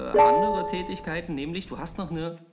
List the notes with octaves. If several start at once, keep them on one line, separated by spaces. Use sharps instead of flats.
G#4 D5 A5